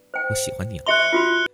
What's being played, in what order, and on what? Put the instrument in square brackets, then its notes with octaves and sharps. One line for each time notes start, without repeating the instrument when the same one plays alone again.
[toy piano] C5 G5
[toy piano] G4 E5 C6 [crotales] F#6 C#7 G7
[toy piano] F4 F#4 B5 [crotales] F6